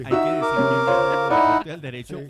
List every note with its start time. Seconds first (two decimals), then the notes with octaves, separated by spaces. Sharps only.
0.11 D#4 F#4 E5 E6
0.42 A#4 D6
0.56 C3 C#4
0.87 F4 C5 C#5
1.30 D#4 E4 D5 F#5